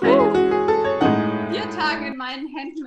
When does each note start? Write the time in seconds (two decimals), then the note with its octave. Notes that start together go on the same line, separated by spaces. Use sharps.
0.02 E3 G#3 C#4 E4 F#4
0.19 G#4
0.35 F#4
0.51 G#4
0.68 A4
0.84 C#5
1.01 A2 G#3 D#4 F#5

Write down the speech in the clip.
Ich halte es vier Tage in meinen Händen.